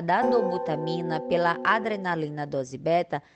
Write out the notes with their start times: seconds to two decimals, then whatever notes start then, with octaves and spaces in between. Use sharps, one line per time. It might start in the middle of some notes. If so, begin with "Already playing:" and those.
0.21 B3 F#4 B4 C5 G5 A5